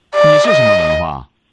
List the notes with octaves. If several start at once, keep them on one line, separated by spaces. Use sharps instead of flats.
D5
D#5